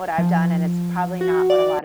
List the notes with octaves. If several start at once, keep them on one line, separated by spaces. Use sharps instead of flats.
F3
F#4
D5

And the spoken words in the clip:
what I've done, and it's probably not what a lot